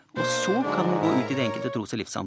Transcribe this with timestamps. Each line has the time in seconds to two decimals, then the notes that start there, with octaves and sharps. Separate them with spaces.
0.17 B2 A#3 D4 C5
0.64 G#2 D3 F#3 D4 F#4
1.01 A2 E4 A#4 A#5
1.31 C#5